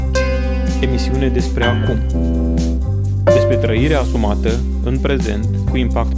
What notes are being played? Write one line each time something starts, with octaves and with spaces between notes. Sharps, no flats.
B3 C4 C5
D2 G6 F#7
E2
F4 D5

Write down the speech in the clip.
Emisiune despre acum Despre trăirea asumată în prezent cu impact